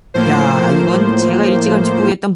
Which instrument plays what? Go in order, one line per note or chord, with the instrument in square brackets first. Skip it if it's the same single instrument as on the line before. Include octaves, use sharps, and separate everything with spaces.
[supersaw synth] A2 F3 A#3 C5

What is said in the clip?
야, 이건 제가 일찌감치 포기했던